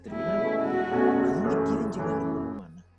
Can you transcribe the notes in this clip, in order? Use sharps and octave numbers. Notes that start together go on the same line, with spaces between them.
E1 E4
E2 B2 A3 C#4
E1 F#4
E2 B2 A3 C#4
F#1
F#2 E3 A3 C#4
F#1
F#2 E3 A3 C#4
F#2